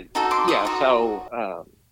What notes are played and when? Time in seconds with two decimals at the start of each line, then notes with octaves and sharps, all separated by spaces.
0.15 D#4 F#4 A4
0.31 C6 D6
0.48 C#6 D#6
0.65 D#4 F#4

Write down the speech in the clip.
yeah, yeah. So, uh,